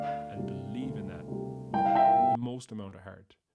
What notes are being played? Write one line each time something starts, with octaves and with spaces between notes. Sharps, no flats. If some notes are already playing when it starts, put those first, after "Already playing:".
Already playing: D2 D5 F5
C3 G3
D2
C3 G3
C2 G5
F5
E5 G5
B2